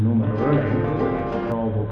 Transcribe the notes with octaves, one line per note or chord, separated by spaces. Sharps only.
D3
G#3 D#4 G4
D3
F3 C4
A#2
G#3 C4 G4 A#4
A#2
G3 A#3 F4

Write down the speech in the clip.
numero lo leggo e trovo